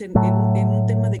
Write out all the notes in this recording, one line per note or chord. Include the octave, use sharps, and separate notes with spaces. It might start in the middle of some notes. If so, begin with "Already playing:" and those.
A2 F#3 A3